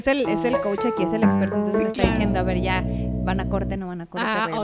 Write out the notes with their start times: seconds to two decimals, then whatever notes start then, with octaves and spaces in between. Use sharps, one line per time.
0.25 E3
0.53 C#5
0.78 A4
0.97 E3
1.23 G2
1.52 G#3
1.74 A3
2.03 B1 A2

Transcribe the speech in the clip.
es el, es el coach aquí, es el experto, entonces Sí, me está claro. diciendo, a ver, ya, van a corte, no van a corte. Ah, regresa.